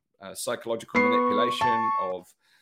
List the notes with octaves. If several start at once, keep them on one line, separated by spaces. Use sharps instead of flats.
B3 C#6 C7
A5